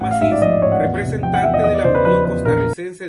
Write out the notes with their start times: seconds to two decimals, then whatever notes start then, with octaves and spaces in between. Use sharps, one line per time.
0.01 A1 F#5
0.11 F5
0.21 G#2 E5
0.32 D5
0.42 F3 D#5
0.52 D5
0.62 A1 C#5
0.72 F#5
0.82 E2
1.03 C3
1.23 F3 G5
1.34 F#5
1.43 E2 E5
1.54 D#5
1.64 E2 D#5
1.74 D5
1.84 C#3 C5
1.95 B4
2.05 F3 B4
2.25 E2 B4
2.45 A#1 A#4